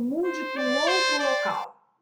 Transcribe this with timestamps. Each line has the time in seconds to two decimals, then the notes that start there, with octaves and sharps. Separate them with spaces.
0.24 C5
0.56 D5
0.88 C5
1.20 D5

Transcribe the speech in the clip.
mude para um outro local.